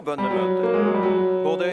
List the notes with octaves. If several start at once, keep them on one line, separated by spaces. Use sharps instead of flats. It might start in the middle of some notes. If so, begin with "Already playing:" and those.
G3
F#3
A#3
G#3
F#3
G3
F#3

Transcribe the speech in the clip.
bønnemøter. Både